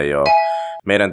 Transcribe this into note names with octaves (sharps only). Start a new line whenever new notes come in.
E5 G#5